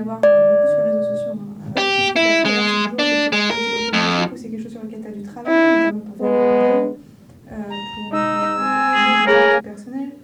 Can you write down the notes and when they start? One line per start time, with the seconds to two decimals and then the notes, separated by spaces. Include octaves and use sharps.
0.23 D5
1.78 G4
2.16 E4
2.45 G#3
2.99 D4
3.33 G#3
3.50 A#4
3.93 F2
5.47 E4
6.19 G#3 B3
7.70 A#5
8.13 D#4 E6
8.58 C4 G#5
8.94 G#4
9.27 A#3 G#4 A#4 C#5 G#5 B5